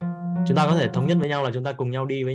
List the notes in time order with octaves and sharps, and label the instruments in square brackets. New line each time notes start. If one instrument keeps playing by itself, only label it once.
[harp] F3
F#3
F#3
F3
F3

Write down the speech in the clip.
Chúng ta có thể thống nhất với nhau là chúng ta cùng nhau đi với